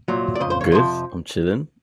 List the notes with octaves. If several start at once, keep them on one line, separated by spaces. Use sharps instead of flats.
C2 A#2 F#3
D5
F2 C#3 D#5
C5
C#5
F2 C3 F3 C5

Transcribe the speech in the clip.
Good. I'm chilling.